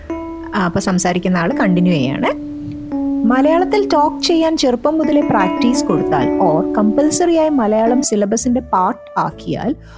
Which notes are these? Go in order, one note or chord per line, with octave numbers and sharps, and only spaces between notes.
E4
D4
C#4
D4
E4
E4
C#4
D4
F#4
E4
D4
D4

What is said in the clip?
അപ്പൊ സംസാരിക്കുന്ന ആൾ കണ്ടിന്യൂ ചെയ്യാണ്. മലയാളത്തിൽ ടോക്ക് ചെയ്യാൻ ചെറുപ്പം മുതലേ പ്രാക്ടീസ് കൊടുത്താൽ ഓർ കമ്പൽസറി ആയി മലയാളം സിലബസിന്റെ പാർട്ട് ആക്കിയാൽ